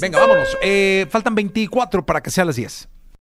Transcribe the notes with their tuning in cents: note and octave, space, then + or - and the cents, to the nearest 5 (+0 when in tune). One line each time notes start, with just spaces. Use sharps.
C5 +40